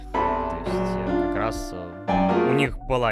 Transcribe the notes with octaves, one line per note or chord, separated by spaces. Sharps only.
E2 C3 A4 B5
A#1 F#3
D4 F4
F#2 D5 G5 G#5
A3 A#3 F4 F#4 G#4 A#4